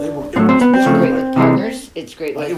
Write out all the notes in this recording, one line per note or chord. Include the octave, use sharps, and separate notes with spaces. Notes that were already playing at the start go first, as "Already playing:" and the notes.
Already playing: D4
A2 F#3 A3 C4
C4
B3
C4
C#3 F3 A3
C3 E3 G#3